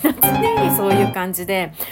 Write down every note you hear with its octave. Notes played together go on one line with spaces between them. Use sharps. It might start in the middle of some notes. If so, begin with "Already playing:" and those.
C#3 G3 C4 G5
G#5
A#5
C#3 G3 C4 G#5
A#2 G#3 C4 G5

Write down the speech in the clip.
常にそういう感じで